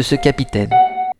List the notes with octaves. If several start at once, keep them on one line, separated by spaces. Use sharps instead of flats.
F5
F#5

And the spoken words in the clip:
ce capitaine.